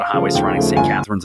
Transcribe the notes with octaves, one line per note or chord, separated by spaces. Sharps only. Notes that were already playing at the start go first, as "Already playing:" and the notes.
Already playing: F5
C#3 F3 A3
D#2 G5
C#3 F3 A3
G1 G#5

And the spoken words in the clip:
the highways surrounding St. Catharines